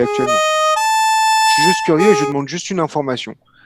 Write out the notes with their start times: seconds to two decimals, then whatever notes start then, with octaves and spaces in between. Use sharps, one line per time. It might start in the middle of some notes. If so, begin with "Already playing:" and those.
0.02 G#4
0.27 D#5
0.77 A5
1.98 G#4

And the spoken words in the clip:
actuellement? Je suis juste curieux et je demande juste une information.